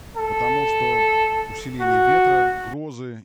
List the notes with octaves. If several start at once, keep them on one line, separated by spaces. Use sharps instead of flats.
A4
F#4